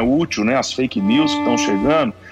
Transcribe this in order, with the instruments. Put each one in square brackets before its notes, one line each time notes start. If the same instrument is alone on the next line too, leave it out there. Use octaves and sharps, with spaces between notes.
[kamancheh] D4